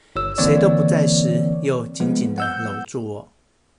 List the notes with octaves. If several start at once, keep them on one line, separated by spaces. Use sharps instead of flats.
G1 C#5 E6
D3 E3 A#3 C4 C#5 D5
F3 G#3 B3
F#5 E6 G6